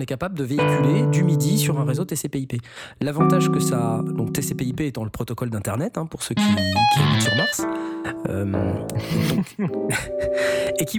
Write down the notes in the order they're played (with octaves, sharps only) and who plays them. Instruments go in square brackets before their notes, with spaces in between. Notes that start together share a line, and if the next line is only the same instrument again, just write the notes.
[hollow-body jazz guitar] D3 B4
[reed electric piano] D#3 F#3 C4 F#4 D6
[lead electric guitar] G#3
D#5
G#5
D2
A2
D5
D5
[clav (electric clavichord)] G3 A3 [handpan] E4
[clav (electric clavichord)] A1 G#2
[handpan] E3 A3
[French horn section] A2 G#3 A3 C4 D#4 G4
C4 F#4 G4 D5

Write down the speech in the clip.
est capable de véhiculer du MIDI sur un réseau TCP/IP. L'avantage que ça, donc TCP/IP étant le protocole d'internet hein, pour ceux qui, qui habitent sur Mars, euh, donc, et qui